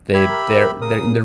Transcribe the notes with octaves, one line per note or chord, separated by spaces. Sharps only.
G4 E5 B5 G#6
A#4
C#3 A#4 D#6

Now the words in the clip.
they, they're, they're, in the